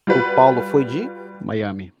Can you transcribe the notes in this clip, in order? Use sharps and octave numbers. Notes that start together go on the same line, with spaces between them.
G3 F4 F#4 B4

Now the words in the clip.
O Paulo foi de Miami.